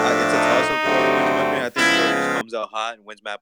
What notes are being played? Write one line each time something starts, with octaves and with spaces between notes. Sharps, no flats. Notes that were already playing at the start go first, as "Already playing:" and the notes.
Already playing: A2 F3 A3 D4
D#4
G2 D3 F#3 A3 C4
C#3 F3 G#3 B3 E4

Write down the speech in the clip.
I, it's a toss up. Whoever wins, in my opinion, I think whoever just comes out hot and wins map